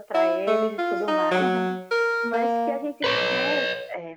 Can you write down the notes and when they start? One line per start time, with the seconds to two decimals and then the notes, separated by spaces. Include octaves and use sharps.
0.14 E4
0.47 A3
0.78 F4
1.07 D#4
1.31 F#3
1.91 A#4
2.33 A#3
3.04 B4 C#5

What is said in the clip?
para eles e tudo mais. Mas que a gente, né, é,